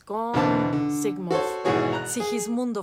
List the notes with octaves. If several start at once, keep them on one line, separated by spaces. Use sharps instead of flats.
E2 B2 D3 C4 A5
D3
F#4 A4 C5 C#5
G#1 B2 E3 F#4 G#4 C#5
A#5 F#6
G#4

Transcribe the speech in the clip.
con Sigmund, Sigismundo